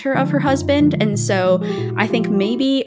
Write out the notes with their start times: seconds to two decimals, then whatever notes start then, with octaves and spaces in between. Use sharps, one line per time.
0.14 D3 F3 G#3 D4 E4
0.47 F#2 D#4 F4
0.80 D3 F3 G#3
1.13 A#2
1.45 F3 G#3
1.61 G#4
1.69 G4
1.78 A#2 E4 F#4
2.10 F3 G#3 F4 G4
2.34 G4
2.43 E4 F#4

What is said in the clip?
her of her husband. And so I think maybe